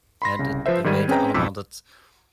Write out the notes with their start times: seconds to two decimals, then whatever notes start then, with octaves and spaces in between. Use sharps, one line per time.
0.22 B5 C6 A#6
0.39 C2 C#3
0.66 F3 B4 C5 E5
0.84 G#2 D#3 G3 G#6 D#7
1.08 C4 C#4 G#4 B4 G5 A#5
1.34 B1 F2 D6 E6 B6